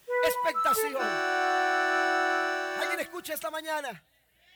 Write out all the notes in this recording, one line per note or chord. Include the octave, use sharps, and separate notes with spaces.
B4
B5
E6
A4
E4 F#4 D5 F#5 G5 E6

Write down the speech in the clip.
expectación. ¿Alguien escucha esta mañana?